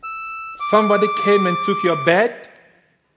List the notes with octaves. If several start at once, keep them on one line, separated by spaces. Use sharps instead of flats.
E6
D6